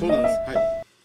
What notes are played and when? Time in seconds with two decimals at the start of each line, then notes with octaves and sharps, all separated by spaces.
0.09 D#5
0.24 E5
0.55 E5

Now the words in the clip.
そうなんです。はい。